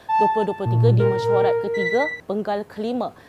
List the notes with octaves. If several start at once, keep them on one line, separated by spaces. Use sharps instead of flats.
A5
A#2
A#4
B6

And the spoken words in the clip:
2023 di mesyuarat ketiga penggal kelima